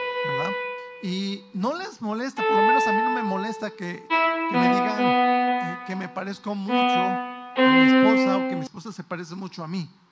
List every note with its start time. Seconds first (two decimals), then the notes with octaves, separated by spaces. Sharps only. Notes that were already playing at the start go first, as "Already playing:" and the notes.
Already playing: B4
2.37 A4
4.10 E4
4.54 B3
4.97 B3
6.69 B3
7.56 C4